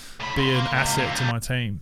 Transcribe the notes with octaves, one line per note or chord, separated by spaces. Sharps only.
A2 B5
C#3 C6
A#3
C#2 C3
D3 A#3
G3 B3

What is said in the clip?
be an asset to my team.